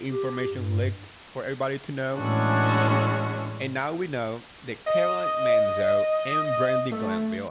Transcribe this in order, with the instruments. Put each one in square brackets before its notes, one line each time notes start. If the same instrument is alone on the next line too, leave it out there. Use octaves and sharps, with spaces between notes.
[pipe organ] G4
G2
[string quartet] A2 E3 G#3 C#4 D4 F#4
[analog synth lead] D#5
A3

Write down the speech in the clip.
information leaked for everybody to know. And now we know that Caroline Manzo and Brandi Glanville